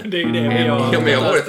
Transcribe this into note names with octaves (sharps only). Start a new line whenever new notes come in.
A#2
B3
B3
D4